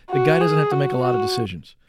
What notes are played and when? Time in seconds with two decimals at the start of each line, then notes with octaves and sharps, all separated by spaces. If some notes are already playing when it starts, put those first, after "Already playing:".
0.10 F#4
0.41 G#4
0.72 F#4
1.02 F#4